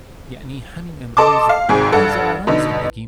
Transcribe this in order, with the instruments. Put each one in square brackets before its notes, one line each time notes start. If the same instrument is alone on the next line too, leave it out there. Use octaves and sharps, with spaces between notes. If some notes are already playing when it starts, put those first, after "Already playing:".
[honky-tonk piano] A4 D#5 A5 C6 D6
F5
G#1 G#2 C3 G#4
G2 A4 F#5
B2 D3 D#4